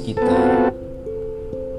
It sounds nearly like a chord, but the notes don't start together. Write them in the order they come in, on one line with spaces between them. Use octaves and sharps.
A4 B3 C4 F4 F#4